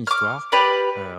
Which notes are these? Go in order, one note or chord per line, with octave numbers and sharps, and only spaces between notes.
D6 F6
G4 B4 D5